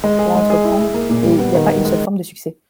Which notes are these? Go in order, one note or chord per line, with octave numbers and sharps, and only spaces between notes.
G#3
G#4
G#3
G#4
E4
E4
A#3
A#2
G3
B3
D#3
D#3
G#3